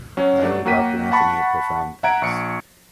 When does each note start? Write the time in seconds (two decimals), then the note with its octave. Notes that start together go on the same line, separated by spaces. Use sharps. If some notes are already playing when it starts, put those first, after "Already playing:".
0.17 F#3 C#4
0.42 F#3 A3 D4
0.65 F#3 A#3 F#4 G5 B6 D#7
1.12 F#5 A5 B5 C#6
2.03 E5 F#5 A#5 G#6 D7
2.22 A#1 C#6 C#7